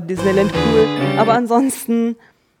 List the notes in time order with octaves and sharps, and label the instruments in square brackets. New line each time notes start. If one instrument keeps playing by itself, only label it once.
[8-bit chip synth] G#1 E3 C5
[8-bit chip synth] E2 E3 F3 [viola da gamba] D3 G#4 B4
[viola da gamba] C#3 G3 [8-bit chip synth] A6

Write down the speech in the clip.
Disneyland cool. Aber ansonsten,